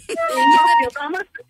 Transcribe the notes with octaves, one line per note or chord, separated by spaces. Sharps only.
E5
D#5
A#5